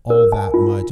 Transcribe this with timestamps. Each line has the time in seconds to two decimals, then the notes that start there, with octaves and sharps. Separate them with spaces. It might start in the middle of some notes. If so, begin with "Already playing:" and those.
0.10 A#4
0.32 G#5
0.54 F4